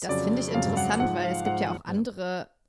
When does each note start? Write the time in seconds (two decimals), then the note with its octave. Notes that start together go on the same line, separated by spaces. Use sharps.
0.09 F2 C#3 F#3 D5
0.54 F2 C#3 F#3 F5
0.77 F#5
1.00 G#2 F3 F#5
1.23 F5
1.46 G#2 F3 F#5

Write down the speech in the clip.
Das finde ich interessant, und, weil es gibt ja auch andere